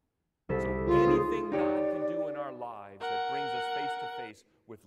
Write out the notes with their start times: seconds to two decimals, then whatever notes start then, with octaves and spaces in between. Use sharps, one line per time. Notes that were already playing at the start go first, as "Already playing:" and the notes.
0.49 C2 A4 B6
0.63 D6
0.86 C#2 F4
1.06 G#3 D#4
1.52 D#4 G4 C#5 D5
3.01 A#4 F#5